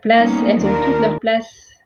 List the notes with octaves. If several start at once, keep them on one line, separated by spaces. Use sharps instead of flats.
G3 A#3 B3 C#4 D#4
D#2 D#3 D4 F4 A#4